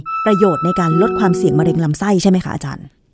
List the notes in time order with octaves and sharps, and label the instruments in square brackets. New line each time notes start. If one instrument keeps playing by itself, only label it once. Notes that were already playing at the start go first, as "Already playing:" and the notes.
[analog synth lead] E6
[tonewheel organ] F#3 A#3 F#4